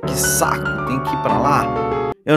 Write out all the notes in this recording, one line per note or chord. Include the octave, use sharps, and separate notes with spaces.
D2 D3 F#3 C#4
F#6
F6
F6
D6
C#6
A5
C#2 B2 G#3 D4 A5
C#6
F5
A4
G#4